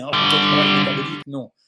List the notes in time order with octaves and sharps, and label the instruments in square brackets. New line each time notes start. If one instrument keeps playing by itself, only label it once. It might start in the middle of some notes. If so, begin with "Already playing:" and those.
[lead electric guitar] D3 G3